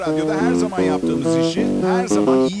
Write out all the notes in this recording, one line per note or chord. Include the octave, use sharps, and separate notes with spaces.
D#3
F2
F#2
E2
E3
G1
F#3
G#2
C3